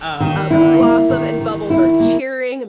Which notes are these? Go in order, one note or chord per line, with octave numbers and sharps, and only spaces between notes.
D#3
E4
A#3
D#3
D#3
E4
A#3